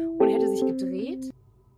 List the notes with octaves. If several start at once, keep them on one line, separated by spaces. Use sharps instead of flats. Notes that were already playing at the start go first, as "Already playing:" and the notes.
Already playing: E4
C4 G4 A4
C4
C4